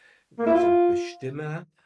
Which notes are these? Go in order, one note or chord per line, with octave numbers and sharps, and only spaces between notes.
A#3
E4
F4